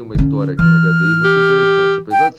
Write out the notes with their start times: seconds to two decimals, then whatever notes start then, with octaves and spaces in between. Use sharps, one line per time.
0.15 D3 C#4
0.59 E3 F6
1.24 G4
2.12 G5